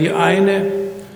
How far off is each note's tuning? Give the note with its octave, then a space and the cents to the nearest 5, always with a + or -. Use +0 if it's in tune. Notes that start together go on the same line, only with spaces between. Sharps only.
G4 +5 C#5 +0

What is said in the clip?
die eine